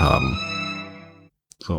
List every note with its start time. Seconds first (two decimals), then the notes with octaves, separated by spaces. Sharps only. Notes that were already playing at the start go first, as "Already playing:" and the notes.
Already playing: D#6
0.34 G2 E3 E6